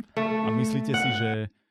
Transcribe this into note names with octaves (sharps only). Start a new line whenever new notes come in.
A3
F#5